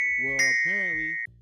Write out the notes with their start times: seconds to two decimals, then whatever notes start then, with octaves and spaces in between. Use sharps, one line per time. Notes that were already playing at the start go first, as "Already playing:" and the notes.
Already playing: B6 C#7
0.39 A#6 C7